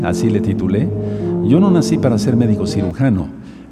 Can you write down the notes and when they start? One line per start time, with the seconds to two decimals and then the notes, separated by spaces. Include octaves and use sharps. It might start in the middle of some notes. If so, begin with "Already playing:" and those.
Already playing: F3
0.10 A3
0.46 G#1
0.83 G#2
1.20 F3
1.57 A3
1.93 G#1
2.31 G#2
2.68 D#3